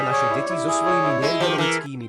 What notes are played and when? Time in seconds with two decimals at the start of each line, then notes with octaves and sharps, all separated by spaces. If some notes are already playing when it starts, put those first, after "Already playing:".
Already playing: G3 G#4
0.12 C#5
0.30 E4
0.49 E4
0.68 G#4
0.86 C#5
1.03 E4
1.22 G#3 E4
1.40 F3 G4
1.58 E3 A#4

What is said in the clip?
naše deti so svojimi neergonomickými